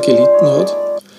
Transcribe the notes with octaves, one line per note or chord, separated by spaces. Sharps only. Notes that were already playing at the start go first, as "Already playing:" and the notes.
Already playing: F3 D4 F4 D5
G#3 C5
C5
B3 D#4 C#5
A3 D5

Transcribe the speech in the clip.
gelitten hat.